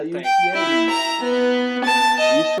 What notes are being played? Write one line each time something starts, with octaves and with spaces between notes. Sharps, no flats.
G5
E4
A#5
B3
A5
D#5